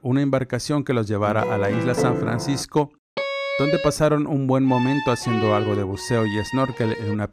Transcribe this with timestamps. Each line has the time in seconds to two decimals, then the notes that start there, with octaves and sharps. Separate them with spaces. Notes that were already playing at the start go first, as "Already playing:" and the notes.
1.23 A2 G3
1.39 F#3 B4
1.69 E3 G3 C4
1.97 C2 D3 F3 A4 E5
3.18 C#5
4.68 A5
5.24 F#4
5.96 A#5
6.73 A#4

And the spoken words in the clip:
una embarcación que los llevara a la isla San Francisco, donde pasaron un buen momento haciendo algo de buceo y snorkel en una